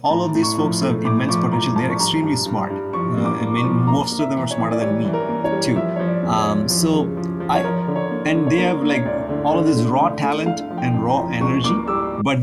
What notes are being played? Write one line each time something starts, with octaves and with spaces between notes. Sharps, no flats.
A5
A2 A#5
A2
C#6
F3
A3
A2 D6
F3 C#6
F3 A#5
F3 A5
C#6
G2 A#5
G2
G2
G2
F3 C#6
A#3
D6
A#3
C#6
F3
A#3 A#5
A#3
E5
E3
C#5
E3
D5
G3 C#5
E3
A#4
A#3
C#5
G3
F3 E5
F3 C#5
D5
E2
C#5
F3
F3
C#3
F3
F3
C#5
F3 A#4
D3
C#5
A#3
D5
D3
C#5
A#3 A#4
A#3
C#5
D2 D5
D3
D3
A3
D3
A3
A3 F5
F3
G5
F2
A#5
F3
C#2 C#6
A#3 D6
G3 E6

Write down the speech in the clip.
all of these folks have immense potential. They're extremely smart. Uh, I mean, most of them are smarter than me too. Um, so I, and they have like all of this raw talent and raw energy but